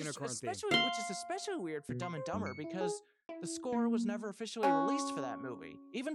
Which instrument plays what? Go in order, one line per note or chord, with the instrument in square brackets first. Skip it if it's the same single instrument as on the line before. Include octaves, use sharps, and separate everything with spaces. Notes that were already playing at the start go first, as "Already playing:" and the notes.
[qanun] F5 C6
[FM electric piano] B2
C6
C5
G2
C#7
E4
G#4
[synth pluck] E4
A#3
[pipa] C#4 F#4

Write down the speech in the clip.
is unicorn theme. Which is especially weird for Dumb and Dumber because the score was never officially released for that movie, even